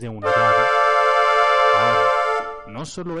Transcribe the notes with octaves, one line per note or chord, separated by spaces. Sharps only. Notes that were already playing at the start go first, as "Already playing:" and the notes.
A4 C5 D5 F5